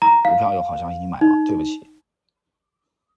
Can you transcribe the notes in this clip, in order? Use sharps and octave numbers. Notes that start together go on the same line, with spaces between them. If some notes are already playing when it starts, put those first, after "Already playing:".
A#5
F5
D#4